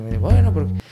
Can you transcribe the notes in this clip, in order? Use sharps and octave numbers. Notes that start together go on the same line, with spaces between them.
F#2
F#2